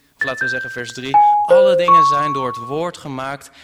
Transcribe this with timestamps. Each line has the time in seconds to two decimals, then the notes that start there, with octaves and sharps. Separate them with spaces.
0.21 A6
0.41 G6
1.14 G#5
1.50 C5
1.88 C#6